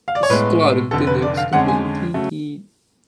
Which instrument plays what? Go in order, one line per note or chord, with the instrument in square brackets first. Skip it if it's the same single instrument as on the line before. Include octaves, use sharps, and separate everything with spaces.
[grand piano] F5
D5
C#5
A2 G#3 B3 B4
F1 F2 D3 A4
B4
D5
F5
F2 D3 G#3 C#4 F#5
G#5
C#3 F#3 A3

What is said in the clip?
Claro, entendemos também que, que